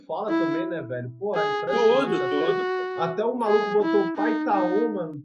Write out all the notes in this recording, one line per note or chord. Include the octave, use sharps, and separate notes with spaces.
E4
G#4
G#4
F#4
G#4
E4
D#4
D#4